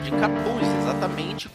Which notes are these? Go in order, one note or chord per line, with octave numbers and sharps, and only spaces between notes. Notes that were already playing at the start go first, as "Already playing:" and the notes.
Already playing: D2
D3 G3 A#3 D4
D2
D3 G3 A#3 D4